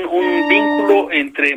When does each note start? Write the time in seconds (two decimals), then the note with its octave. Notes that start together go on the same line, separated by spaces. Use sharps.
0.20 D4 A#5